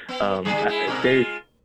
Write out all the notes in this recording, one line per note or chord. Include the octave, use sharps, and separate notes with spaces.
B3
D3 G3 G#4
G#3 E4
G#2 B2 A#4
G#3 F4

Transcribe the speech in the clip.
um, they're